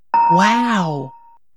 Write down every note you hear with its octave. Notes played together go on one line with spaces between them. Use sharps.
A#5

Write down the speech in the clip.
Wow.